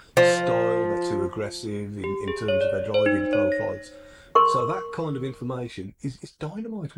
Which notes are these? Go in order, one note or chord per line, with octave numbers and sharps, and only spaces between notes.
F3
G4
G#4
C#5
D5
C5
D#4
C#5
A#6
A#4 C6 C#6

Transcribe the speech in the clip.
style. They're too aggressive in, in terms of their driving profiles. So that kind of information is, is dynamite.